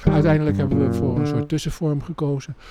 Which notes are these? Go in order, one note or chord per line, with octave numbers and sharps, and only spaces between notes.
G1 D#3 G3
G2
F#2 A#2
D3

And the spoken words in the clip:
Uiteindelijk hebben we voor een soort tussenvorm gekozen.